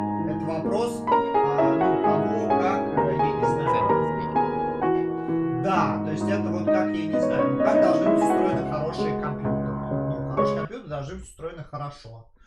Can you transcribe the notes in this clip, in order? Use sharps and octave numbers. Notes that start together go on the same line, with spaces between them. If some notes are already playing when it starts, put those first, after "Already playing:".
Already playing: G#2 G#5 A#5
E3
A#3
B5
C#4 A#4 A#5
G#4 G#5
C#4 E4 E5
F#4 F#5
G#2 G#4 G#5
C#4 G#4 G#5
D#2 A#4 A#5
G#4 G#5
E3 A#4 A#5
B4 B5
B5
D#2 A#4 A#5
B3 G#4 G#5
E3 F#4 F#5
E3
G#2
G#2
G#2 D#4 D#5
B3 D#5
C#5
B4
C#4 C#5
B3 D#5
E5
D#4 D#5
E4 E5
G#3 E4 E5
G#5
F#4 F#5
C#2
G#3
C#2
C#3
G#3 C#5 C#6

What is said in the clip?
Это вопрос, а, ну, того, как, э, я не знаю... Да, то есть это вот как, я не знаю, ну как должны быть устроены хорошие компьютеры. Ну, хорошие компьютеры должны быть устроены хорошо